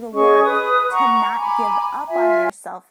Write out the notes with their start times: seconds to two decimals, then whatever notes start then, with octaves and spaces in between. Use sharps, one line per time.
0.13 C#4 G#4 D#5 C#6
0.44 B4 D#6
0.91 F#5 A#5 C#6
1.39 G#5 A#5 B5 D6
2.08 F4 E5 G#5